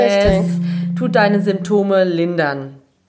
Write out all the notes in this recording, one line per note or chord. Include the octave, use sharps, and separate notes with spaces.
D3 F3